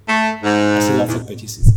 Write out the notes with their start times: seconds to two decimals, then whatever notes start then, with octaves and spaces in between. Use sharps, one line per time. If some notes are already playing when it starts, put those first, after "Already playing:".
0.09 A3
0.44 G#2
1.08 E2